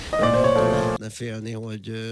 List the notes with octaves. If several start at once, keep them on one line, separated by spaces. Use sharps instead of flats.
D#5
A#2 D5
C5
C#5
F3 A3